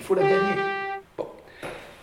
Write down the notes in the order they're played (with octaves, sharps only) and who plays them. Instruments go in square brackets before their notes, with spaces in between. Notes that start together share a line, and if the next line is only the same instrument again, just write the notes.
[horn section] G4
G4